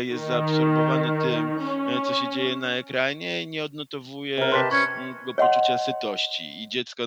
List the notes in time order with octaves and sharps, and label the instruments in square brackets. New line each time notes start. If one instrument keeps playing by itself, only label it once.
[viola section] D#3
C#4
[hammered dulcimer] C3 A#4
[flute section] G4 D#5 A5 [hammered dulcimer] B4 [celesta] C6 F#6 B6
[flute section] C#4 G#6 [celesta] C#6
[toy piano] C#5 D#5 F#5 C6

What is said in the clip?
jest zaabsorbowany tym, e, co się dzieje na ekranie i nie odnotowuje mm, tego poczucia sytości. I dziecko